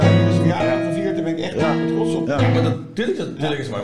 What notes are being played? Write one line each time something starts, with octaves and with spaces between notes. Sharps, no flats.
G#2 E3 F3 B3 B4 C#5
E4 D#5
E3 A#3 E4 A#4
A2 B3 C4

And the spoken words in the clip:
Ja. Heb je zijn verjaardag Ja. gevierd, daar ben ik echt Ja. ja. trots op. Ja. Ja, maar dat, tuurlijk, dat, tuurlijk is mooi.